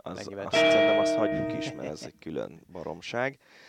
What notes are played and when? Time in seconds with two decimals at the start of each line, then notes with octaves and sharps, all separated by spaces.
0.54 D#4 A#4 E5